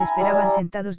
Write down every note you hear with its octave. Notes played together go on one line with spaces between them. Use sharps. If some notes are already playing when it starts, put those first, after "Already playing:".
Already playing: E4 G#5 A#5
G3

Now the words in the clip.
esperaban sentados